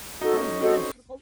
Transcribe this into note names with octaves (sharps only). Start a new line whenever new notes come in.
D#4 F#4 A4 D#5
C#4
D#4
C#4
C4 F#4 A4 D#5